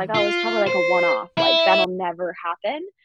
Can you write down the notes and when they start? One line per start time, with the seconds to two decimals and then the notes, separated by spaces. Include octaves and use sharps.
0.14 F4
0.67 C5
1.37 E4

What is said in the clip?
like, oh, it's probably like a one off, like that'll never happen.